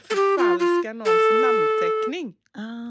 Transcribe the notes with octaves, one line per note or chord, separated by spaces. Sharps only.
A4
G4
F4
F4
A4